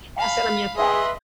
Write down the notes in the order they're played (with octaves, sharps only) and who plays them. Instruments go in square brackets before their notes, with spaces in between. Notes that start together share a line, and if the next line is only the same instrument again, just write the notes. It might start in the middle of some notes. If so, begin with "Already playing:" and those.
[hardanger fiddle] F5 B5
[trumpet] G#4 [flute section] B4 E5 C6 [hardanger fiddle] D#5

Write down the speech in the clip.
Essa era a minha tese.